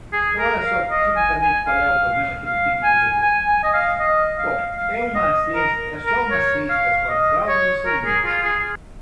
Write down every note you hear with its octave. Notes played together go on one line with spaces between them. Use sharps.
G#4
A#4
F5
D#5
G#5
G#5
F5
F5
G#5
G#5
G#5
D#5
F5
D#5
F5
F5
D#5
A#4
A#4
C#5
F5
D#5
C#5
A#4
G#4
F4
G#4